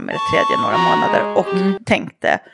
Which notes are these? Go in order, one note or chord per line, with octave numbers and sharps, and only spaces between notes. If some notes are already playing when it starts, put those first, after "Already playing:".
A5 C#6
F#4 A#5
G#3
G4